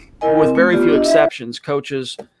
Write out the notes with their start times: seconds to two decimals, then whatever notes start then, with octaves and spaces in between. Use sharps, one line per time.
0.21 E4 A#4 D#5 G#5
0.42 C4
0.55 A3
0.72 B3 F4 G4 D5
0.89 D4 D#5
1.04 E4 E5